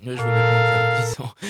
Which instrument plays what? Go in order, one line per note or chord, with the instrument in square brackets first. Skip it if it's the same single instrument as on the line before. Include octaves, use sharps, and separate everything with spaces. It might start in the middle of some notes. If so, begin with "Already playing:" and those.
[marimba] A#2 [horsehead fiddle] A4 A#4 [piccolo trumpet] F5